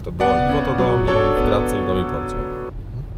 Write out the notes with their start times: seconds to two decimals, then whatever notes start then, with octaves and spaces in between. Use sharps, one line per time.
0.20 B3 D5 F#5
0.49 C#3
0.78 F#3
1.07 D4 A4 C#5
1.37 B3